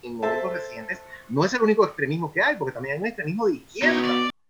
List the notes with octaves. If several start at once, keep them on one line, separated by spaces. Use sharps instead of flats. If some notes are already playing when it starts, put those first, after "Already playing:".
A4 C5 E5 A5
B2 D#4 C#5
D5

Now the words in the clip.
en momentos recientes, no es el único extremismo que hay, porque también hay un extremismo de izquierda